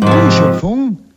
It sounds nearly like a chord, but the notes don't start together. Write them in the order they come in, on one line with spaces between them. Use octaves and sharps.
G#2 F3 C3